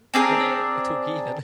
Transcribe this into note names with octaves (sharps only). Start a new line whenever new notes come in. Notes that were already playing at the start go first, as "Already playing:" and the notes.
C4 D4 G#4 A#4